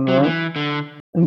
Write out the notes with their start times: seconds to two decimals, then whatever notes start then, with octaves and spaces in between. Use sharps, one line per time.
0.08 F#3
0.18 D3
0.24 E3
0.56 D3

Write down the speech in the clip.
Não é? No